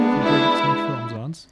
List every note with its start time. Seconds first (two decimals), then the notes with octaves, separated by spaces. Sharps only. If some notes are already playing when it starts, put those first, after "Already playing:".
Already playing: G#3 B3 D4
0.24 E4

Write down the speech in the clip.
Kultur gibt es nicht für umsonst.